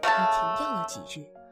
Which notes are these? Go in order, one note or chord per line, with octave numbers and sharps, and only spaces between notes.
C#3 A3 F5 A5